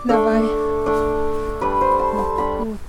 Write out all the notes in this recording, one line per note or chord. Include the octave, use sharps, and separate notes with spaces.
A3 D4 A4
A3 D4
G3 D4 B4
C5
A5
A5
G3 D4 B5